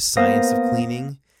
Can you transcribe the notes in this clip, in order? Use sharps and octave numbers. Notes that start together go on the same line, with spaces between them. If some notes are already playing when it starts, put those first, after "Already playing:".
A#3 B3 C5 F5 D#6 A#6